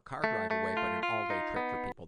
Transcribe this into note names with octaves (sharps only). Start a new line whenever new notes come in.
A3
A3
F4
F4
D#4
B3